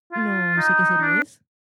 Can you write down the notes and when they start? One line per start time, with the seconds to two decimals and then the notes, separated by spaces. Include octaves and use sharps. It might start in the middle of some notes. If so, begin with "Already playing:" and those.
0.13 F4
0.57 D#4
1.01 D4